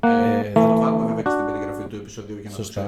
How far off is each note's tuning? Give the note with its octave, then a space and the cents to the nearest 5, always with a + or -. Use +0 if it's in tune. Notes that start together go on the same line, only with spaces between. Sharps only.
A#3 +0 F#5 +0
E3 +0 A3 +30
D4 +0 F#4 +5